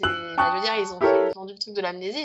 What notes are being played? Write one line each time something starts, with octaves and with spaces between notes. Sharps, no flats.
E6 F#6 F#7
G5 A5 C#6 D#6 F#6
E4 G4 A4 A#4 C#5